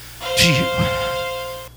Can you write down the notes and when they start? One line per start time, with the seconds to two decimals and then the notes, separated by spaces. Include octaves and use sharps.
0.21 C5 F5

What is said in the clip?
to you.